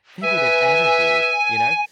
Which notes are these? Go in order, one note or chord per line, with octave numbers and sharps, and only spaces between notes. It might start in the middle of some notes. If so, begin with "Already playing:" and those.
B4 E5 G#5